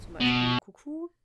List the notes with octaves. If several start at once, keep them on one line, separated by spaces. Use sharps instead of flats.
B2